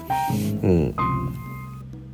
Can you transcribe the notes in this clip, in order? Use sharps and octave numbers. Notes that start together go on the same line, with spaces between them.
G5 A#5
G#2 D#3 G#3 C#4
C#2 C3 F3 C6 D#6